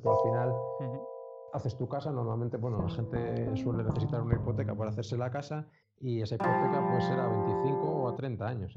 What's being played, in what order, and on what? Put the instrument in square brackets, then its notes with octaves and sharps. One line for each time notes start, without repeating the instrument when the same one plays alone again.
[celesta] A#4 C5 E5 F5 G5 B5
[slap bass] E3
A#2
C4
F3
D3
G#2
[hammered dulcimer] F3 G3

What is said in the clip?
Tú al final haces tu casa, normalmente, bueno, la gente suele necesitar una hipoteca para hacerse la casa y esa hipoteca puede ser a 25 o a 30 años.